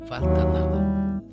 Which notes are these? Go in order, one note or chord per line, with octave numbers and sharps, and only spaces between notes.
D#2 F#3
G3